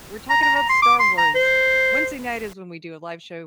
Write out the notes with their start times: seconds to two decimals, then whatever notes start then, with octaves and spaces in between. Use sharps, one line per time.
0.30 A#5
0.42 A#5
0.55 A#5
0.69 C6
0.82 D6
1.00 C6
1.18 A#5
1.35 C5